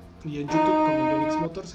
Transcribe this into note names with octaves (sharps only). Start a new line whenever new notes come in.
D#4